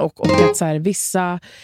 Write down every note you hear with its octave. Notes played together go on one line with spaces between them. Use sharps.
D#4 G#4 C5 G5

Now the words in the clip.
Och, och att så här, vissa